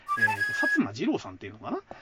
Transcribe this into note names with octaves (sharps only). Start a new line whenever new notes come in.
D6
G#6
A5
G#6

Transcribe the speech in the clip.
えっ、ー、と、薩摩二郎さんっていうのかな